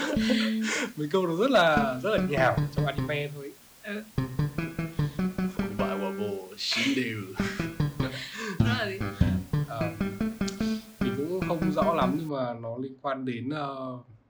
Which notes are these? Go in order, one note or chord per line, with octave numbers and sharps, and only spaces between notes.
A3
A3
F#3
E3
D3
D3
C3
C3
D3
E3
E3
D3
F#3
F#3
G3
G3
G3
E3
D3
C3
A2
G2
E2
F#2
D3
E3
G3
A3
G3
A3
G3
E3
F#3
G3
F#3